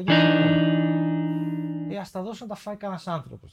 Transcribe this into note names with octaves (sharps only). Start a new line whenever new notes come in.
E3 D4 D#4